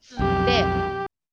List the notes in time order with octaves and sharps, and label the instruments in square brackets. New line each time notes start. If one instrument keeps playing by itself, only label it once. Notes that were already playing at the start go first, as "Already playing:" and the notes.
[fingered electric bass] B1 F2 [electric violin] G4